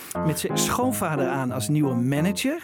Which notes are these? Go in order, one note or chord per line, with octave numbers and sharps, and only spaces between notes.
F2
D#3 G#3 C4 F4
G#2
F#3 C4 F4
G#2
F3 C4 F4
F2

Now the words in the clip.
met zijn schoonvader aan als nieuwe manager.